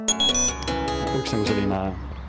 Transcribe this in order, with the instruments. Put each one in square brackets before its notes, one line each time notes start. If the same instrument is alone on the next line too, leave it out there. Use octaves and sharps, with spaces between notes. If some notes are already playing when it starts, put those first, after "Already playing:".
Already playing: [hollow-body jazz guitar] A3
[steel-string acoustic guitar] F#2
[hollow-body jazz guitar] C#4
[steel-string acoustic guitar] F#2 [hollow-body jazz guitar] B3
[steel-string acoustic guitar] F#2
[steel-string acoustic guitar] E3 [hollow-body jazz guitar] C#4
[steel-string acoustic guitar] G#4
G#4
G#4
[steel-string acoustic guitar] G#3 [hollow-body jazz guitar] B3